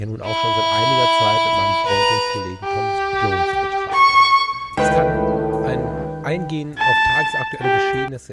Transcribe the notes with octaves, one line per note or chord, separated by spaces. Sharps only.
E4
B4 A#5
G4
C#6
C#2 A2 D#3 B4 G5
A5
G4